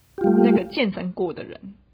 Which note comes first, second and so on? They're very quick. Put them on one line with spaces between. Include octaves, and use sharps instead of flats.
G4 F4 G3 A3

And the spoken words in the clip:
那个健身过的人，